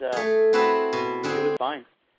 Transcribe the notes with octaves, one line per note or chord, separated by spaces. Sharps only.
A3 G#4
C4 E4 F#4 G#4 A4 B4
B2
D3 C4 G#4 G5